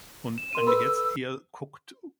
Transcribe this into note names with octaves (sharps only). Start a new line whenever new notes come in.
E7
A#4 C6 D#7
A4 B4 B5 E6